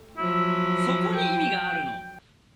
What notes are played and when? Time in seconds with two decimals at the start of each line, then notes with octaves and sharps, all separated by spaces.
0.17 F3 F#3 E4
1.15 G5